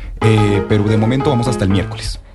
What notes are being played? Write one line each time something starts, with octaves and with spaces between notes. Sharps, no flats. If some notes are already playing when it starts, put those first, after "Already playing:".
A2 G#4
G#4
F3 G#3
A#4
A2
A#4
F3 G#3
A4
A2 G#4
F3 G#3
A2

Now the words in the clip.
eh, pero de momento vamos hasta el miércoles.